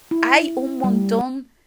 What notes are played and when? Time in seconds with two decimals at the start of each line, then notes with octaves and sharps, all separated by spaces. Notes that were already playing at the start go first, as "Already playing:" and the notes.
0.11 E4
0.84 G3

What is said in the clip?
hay un montón